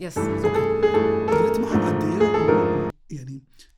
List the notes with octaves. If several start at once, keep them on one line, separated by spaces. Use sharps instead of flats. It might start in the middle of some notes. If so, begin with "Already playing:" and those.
G2 E3 A3 A4
G#4
A4
G#4
G2 E3 A3 A4
A4
A#4
G#2 F3 A3 D4
G#4
A4
G#2 F3 A3 D4 A#4